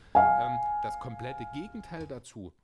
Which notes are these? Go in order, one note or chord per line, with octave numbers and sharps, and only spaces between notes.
F5 G#5